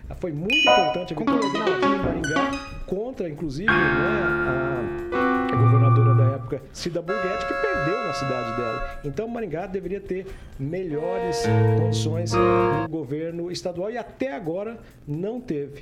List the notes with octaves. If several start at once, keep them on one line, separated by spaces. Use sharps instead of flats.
D#7 F#7
D#5 F#5 B5
C#4
B5
D#5
F#4
C#4
B1
F#6
C#4
D#6
D2 F4 C#6 F6 G6 G#6 D#7
C4 F#4 B4 D6
A#2
C#5 F5 E6
A#3
A2
B1 A#3 F4 C5 C#5 D#6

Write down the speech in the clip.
Foi muito importante a Conclui, vitória dele aqui em Maringá, contra, inclusive, né, a governadora da época, Cida Burguetti, que perdeu na cidade dela. Então, Maringá deveria ter melhores condições no governo estadual e até agora não teve.